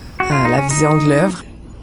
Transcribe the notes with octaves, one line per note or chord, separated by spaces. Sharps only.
F#4
F4
D#4
C#4
D#4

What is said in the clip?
à la vision de l'œuvre